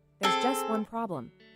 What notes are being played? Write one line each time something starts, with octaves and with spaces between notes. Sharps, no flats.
C4 G#4 A4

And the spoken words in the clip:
There's just one problem